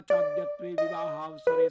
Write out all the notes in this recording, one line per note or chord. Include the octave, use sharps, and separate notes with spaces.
D5
D#5
B4